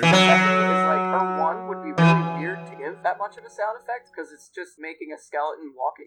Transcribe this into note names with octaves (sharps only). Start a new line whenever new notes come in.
E3
F#3
E3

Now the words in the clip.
with Persephone is like her one would be really weird to give that much of a sound effect because it's just making a skeleton walking.